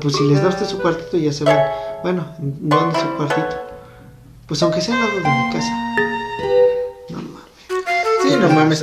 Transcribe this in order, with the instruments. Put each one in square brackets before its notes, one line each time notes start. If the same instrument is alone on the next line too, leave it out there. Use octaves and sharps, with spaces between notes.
[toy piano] G4 G#4
[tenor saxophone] G3
B4
[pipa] G#4 A4 C#5 E5
B3 D5 C6 C#6
G3 C4 E4
B3 A4 C#5
[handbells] D#5
[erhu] C5
[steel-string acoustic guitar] A#3 [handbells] G5 [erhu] C6
[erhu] A#5
[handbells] G#4 A6 A#6
[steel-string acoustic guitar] G4 B4
[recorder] F#4
F5
A4
F#4
F4
G5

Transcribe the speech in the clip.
pues si les da usted su cuartito ya se van. Bueno, ¿dónde es su cuartito? Pues aunque sea al lado de mi casa. No mames. Sí, no mames.